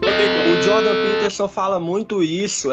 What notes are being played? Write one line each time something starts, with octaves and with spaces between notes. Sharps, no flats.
A4 D#5